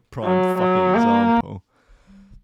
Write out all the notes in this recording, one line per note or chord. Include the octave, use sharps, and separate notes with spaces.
F#3
F#3
A#3